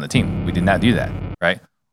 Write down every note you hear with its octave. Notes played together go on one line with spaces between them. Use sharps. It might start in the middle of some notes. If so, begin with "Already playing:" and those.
F1 G2 E3